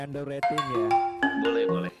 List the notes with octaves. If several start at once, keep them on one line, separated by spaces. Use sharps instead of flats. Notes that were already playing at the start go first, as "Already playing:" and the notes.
F5
C#6
F4
G5
C#4
A#4
F3